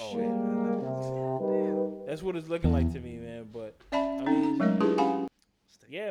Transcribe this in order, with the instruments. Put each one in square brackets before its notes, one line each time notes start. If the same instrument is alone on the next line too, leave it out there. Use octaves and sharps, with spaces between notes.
[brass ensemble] G3 G#3 A#3
C3
G3 D#4 G4 A#4 B4
[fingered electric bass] E2
[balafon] C#4 D5 E5 A5 B5
C4 C#4 D#4
A#5
F#3 G#3 A3 A#4 D#5
D4 E4 F4 G4 G#4 B4
C#4 G4 F5 F#5 G#5 B5